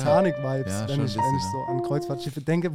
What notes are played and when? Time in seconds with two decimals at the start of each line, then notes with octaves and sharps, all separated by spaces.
0.07 D5
1.18 A#5
1.68 F4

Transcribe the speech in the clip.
Titanic-Vibes, Ja, wenn, schon ich, wenn ich ne? so an Kreuzfahrtschiffe denke.